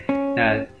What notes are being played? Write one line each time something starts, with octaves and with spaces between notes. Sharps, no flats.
C#4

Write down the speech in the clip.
那